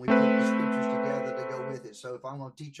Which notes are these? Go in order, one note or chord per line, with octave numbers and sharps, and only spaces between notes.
A3 C4 B4